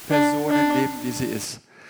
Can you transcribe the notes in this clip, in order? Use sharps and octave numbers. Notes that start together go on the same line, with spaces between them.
D4
D4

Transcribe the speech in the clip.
Personen nehmen, wie sie ist.